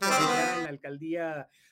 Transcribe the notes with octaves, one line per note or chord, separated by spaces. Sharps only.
G3
C4
D#3
B3